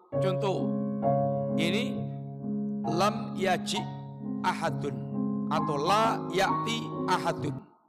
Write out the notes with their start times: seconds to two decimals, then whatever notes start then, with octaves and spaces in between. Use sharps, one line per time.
0.12 C#3 C#5
0.58 G#3 C4
1.02 C#3 C#5 F5
1.49 G#3 C4
1.94 C#3
2.39 G#3 C#4
2.84 C#3 F5 G#5
3.29 G#3 C#4
3.75 C#3 F#5 A#5
4.20 G#3 C4
4.65 C#3
5.11 G#3 C4
5.56 D#3 G#5 C6
5.86 G#5 C6
6.01 F#3 C4
6.47 D#3 A#5 C#6
6.92 F#3 C4
7.38 C3